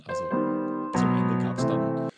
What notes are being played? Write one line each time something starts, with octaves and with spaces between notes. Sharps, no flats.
C5
D#3 G3 B3 C5
B2 F#3 B3
C3 E3 A3 C4 C5